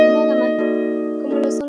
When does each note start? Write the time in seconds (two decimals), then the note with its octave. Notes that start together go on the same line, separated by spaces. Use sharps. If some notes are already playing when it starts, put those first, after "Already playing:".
Already playing: A#3 D#4 F#4 A4 D5 D#5
0.58 A#3 D#4 F#4 A4 D5
1.31 A#3 D#4 F#4 A4 D5